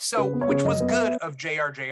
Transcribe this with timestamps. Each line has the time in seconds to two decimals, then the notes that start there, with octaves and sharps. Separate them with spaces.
0.17 C#3 B4
0.33 B3
0.41 C#5
0.49 C#3
0.64 F#2 D#5
0.80 B3
0.89 E5